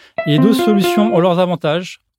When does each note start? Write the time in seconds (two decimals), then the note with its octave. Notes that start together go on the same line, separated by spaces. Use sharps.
0.18 E5
0.38 C4
0.59 F4
0.84 F4